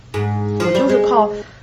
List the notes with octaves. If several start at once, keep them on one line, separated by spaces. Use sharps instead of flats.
G#2
F3
G3
G#3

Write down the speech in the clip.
我就是靠